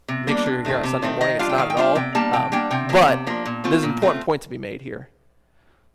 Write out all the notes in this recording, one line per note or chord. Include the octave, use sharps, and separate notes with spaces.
C3
G3 A#3 D4
C3
D#3 A3 C4
C3
D#3 A3 C4
D#3 D#5
G3 D4 F4 F5
G5
D#3 F5
G5
G3 D4 F4 F5
C3 G5
G3 A#3 D4 A5
C3 G5
G3 A#3 D4 G5
C3 G5
F3 A#3 D4
C3
F3 A#3 D4
A#2
A3 C4 F4
A#2
A3 C4 F4